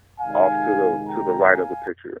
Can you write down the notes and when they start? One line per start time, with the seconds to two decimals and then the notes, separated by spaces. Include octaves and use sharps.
0.21 C3 D#3 G#3 D#4 F5 G#5
1.09 G5 A#5
1.52 F5 G#5